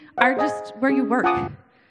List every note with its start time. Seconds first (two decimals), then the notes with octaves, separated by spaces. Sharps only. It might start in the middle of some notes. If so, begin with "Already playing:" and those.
0.18 C5 F5 F#5
0.37 G#4 D#5 G#5
0.89 C#4 G#4
1.23 F4 F#5 G#5 A5 D6 D#6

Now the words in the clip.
are just where you work